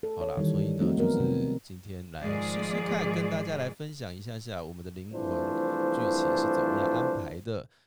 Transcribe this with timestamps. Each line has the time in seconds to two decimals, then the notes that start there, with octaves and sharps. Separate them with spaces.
0.03 A4
0.21 C#5
0.37 D#3 E3 G3
0.79 F3 G3 A3 C4 D#4 F#4
0.98 F#3 B3 A#4
1.20 C3
2.22 G#2 D#3 F3 G#3 G#4 D5
5.13 C2 E3 F3 A3 D4 C5